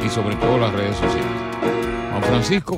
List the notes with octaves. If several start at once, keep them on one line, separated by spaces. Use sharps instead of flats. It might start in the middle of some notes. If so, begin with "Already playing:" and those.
Already playing: A#2 F#3 A#3 C#4 E4
A#2 F#3 A#3 C#4 E4
A#2 F#3 A#3 C#4 E4
A#2 F#3 A#3 C#4 E4
G#3 B3 D#4 G#4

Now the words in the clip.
y sobre todo las redes sociales. Juan Francisco